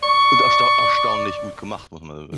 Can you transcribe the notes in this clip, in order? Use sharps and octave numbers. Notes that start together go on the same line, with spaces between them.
D5 C#6